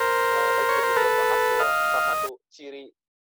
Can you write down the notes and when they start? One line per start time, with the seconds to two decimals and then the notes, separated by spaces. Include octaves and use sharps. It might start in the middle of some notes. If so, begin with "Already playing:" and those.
Already playing: A#4 C5
0.69 C#5
0.83 C5
0.96 A4 B4
1.59 D#5 F5